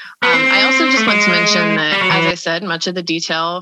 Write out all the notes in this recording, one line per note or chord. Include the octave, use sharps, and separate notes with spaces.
B3
C4
A3
G#3
G3
F#3
E3